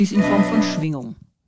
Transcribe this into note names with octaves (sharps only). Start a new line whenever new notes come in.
B2 F#3 D4 B4 D#5 E5